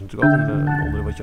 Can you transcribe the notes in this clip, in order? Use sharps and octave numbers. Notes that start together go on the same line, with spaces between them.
D3 E5 G5
D3
F#5 A5
D2